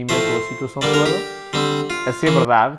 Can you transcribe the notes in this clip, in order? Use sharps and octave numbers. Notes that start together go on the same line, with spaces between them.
A2 F3 A3 C5
D3 G3 A#3 D5
A#4
G4
D3 G3 C4
F4
E3 A#3